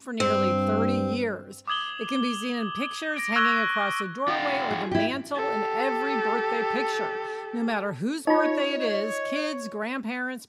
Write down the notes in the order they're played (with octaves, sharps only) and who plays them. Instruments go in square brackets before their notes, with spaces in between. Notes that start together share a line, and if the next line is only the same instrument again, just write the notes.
[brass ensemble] G2 [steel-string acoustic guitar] C4
[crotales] D6 D#6 G#6 F#7 G7
A#6 D7
C#6 E6 F#6 G#6 A#6 G7
[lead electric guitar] F4 G4
[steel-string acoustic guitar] G#4
E4 G4
[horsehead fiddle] G4 A4
[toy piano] D#4 F4 [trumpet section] C#5 [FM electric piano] D#5